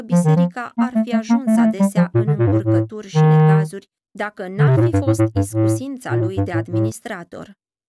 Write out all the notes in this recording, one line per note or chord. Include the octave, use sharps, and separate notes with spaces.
F3
D#3
F3
A#3
A3
A3
A#3
A3
A#3
A3
G3
F3
A#2
D3
A#2
G2
A2
A2
D#3
D3
C3
A2
A#2
G2
A2
A2
G2
A2
A#2
A2
G2
A2
A2